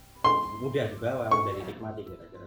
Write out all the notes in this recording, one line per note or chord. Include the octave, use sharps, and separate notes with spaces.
C6
C#6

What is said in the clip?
eh, mudah dibawa, mudah Iya. dinikmati kira-kira.